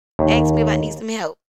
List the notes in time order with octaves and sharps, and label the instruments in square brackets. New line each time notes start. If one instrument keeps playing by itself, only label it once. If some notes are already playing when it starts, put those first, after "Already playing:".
[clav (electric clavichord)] D#2